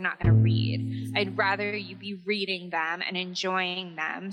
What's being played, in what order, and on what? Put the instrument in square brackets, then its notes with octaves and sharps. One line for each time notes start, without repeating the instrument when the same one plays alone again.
[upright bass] A2 C4